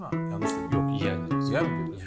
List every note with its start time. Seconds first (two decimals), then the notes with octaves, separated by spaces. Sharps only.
0.12 E3
0.42 A3 C#4 A4
0.72 C#3
1.01 E3 B3
1.31 C#3
1.61 E3 B3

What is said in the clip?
mi? Yanlış dedim. Yok yiyen diyorsun. Ziya mı diyordu? Özür